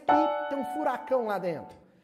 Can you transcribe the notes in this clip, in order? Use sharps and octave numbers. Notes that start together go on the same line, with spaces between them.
D5 F#5 G#5 A5 E6